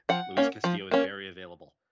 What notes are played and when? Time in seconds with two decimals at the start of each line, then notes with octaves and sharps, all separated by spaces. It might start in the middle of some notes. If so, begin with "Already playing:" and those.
0.09 F3 F#5
0.37 A#3 C#4
0.64 F3
0.91 A#3 C#4